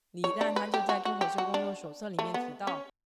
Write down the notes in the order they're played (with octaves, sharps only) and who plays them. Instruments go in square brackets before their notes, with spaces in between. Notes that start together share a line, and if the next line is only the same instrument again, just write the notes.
[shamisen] C#5
D4
B4
G4
F#4
F#4
G4
F#4
D4
A3
B3
C#4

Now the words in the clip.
李诞他就在脱口秀工作手册里面提到，